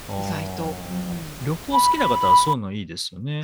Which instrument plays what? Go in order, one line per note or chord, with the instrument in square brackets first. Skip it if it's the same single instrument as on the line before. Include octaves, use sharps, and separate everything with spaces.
[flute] B5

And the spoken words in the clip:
意外と。うん。旅行好きな方はそういうのいいですよね。